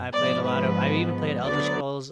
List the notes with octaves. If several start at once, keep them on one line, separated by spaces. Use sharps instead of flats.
G#2 F3 B3 D5
B4
D2 D3 F#3 B3 D5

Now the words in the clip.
I played a lot of. I even played Elder Scrolls.